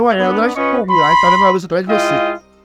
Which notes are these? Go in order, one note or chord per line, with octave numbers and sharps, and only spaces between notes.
B3 D4 B4
C#4 F4 B4 D#5 C#6
B5 C6
G#3 E4 F4 D#5 F5 G5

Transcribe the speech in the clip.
uma luz, aí tá vendo uma luz atrás de você.